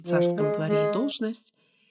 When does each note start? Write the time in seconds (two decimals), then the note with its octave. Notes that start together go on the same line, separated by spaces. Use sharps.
0.07 F3
0.37 G#3
0.69 G#3